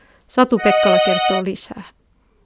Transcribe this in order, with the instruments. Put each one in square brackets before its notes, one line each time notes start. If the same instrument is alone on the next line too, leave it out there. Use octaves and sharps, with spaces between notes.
[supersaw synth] D#5 F#5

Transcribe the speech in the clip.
Satu Pekkala kertoo lisää.